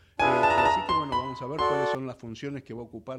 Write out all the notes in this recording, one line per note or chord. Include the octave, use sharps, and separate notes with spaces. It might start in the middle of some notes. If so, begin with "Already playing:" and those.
D4 F4 G#4 B4 E5 G#5
A5
A#5
A5
A#5
C6
B5
F#4 A4 D5 C6